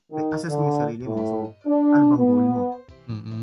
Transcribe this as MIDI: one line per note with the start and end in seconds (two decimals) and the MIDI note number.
0.12 0.39 51
0.48 0.86 50
1.06 1.45 45
1.66 2.15 62
2.17 2.75 59